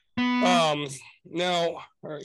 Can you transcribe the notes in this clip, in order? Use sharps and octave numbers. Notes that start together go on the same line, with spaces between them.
B3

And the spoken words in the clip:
um, now all right.